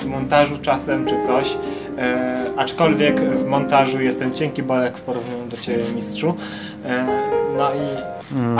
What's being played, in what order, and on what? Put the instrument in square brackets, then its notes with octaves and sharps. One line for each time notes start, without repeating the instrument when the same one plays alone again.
[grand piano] D2 C3 G3 A#3 D4
D4
D4
D4
D#4
G#4
G4
F4
D4
D4
D#4
F4
G4
F4
G2 F3 G#3 D#4
C4
D4
F4
G4
D#4
F4
G#2 D#3 A#3
G#4
A#4
C5
D#5
F5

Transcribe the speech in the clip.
w montażu czasem czy coś. E, aczkolwiek w montażu jestem cienki bolek w porównaniu do Ciebie, mistrzu. E, no i Mm.